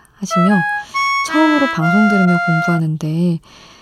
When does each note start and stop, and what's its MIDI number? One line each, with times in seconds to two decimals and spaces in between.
0.31 0.46 76
0.50 0.78 80
0.95 1.23 85
1.30 1.75 64
1.82 2.22 77
2.27 2.75 77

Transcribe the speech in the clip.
하시며 처음으로 방송 들으며 공부하는데